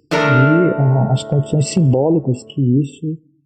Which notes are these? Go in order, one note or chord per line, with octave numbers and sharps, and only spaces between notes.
A2 A3 D4 A#4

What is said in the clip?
e ah, as condições simbólicas que isso